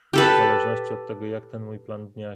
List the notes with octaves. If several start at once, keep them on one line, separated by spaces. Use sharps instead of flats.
G4 A4 B4